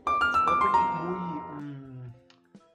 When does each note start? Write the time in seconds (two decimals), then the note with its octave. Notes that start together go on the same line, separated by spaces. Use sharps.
0.07 D6
0.21 F6
0.34 E6
0.48 D6
0.61 C6
0.74 A#5